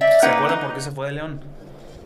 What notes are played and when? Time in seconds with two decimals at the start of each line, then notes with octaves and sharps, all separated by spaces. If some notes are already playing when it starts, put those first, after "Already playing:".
0.01 D5 E5
0.22 A#3 D#4 B4 F#5
0.49 D#4